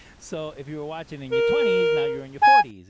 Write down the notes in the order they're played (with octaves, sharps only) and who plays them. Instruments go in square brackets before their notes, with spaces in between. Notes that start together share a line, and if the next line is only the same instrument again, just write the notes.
[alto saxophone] A#4
[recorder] G#5